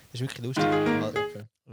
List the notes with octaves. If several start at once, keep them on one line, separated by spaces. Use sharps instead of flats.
G#2 D#3 G#3 F4
G#4
A#3 A#4
G#4